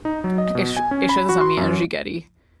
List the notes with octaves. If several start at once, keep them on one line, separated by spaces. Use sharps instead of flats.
D#4
F#3
D#5
B2
G#5
C#4
B5
F#4
C6
F#2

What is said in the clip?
És, és ez az, ami ilyen zsigeri,